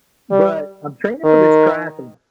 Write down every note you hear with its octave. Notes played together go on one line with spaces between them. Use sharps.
G3
D#3